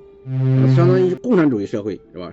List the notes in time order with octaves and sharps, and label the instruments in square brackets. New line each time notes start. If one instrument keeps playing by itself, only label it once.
[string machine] C3